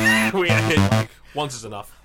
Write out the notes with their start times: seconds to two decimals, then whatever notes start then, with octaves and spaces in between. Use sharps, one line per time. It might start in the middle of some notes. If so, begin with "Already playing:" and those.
Already playing: A2
0.49 A2
0.77 G2
0.91 A2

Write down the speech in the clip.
we, Like, once is enough.